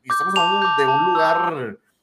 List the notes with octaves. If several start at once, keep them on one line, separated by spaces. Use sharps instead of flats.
D6 G6
A5 F7
D6 G6
A5
E6 G6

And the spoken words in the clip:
Y estamos hablando de un lugar,